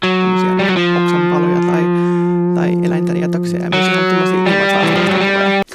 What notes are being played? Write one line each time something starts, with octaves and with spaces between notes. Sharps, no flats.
F#3
G3
F#3
F3
F#3
G3
E3
F3
F#3
G3